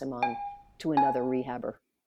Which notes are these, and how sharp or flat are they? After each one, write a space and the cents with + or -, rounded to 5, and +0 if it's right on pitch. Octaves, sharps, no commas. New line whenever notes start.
G#5 -40
G#5 +20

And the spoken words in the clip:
him on to another rehabber.